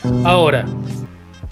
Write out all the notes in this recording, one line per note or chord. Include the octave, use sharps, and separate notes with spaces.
F2 B2 D3 G3
F2 D3 G3